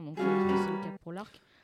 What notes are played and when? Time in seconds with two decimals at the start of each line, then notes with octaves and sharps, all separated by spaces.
0.17 G3 C#4 F4 F#4 G#4
0.49 A#3 C#4 B4